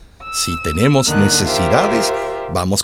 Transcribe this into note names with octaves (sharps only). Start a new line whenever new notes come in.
E6
D#2 D3 D#3 F#6
F4 G4 A#4 C5 E5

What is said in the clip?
Si tenemos necesidades, vamos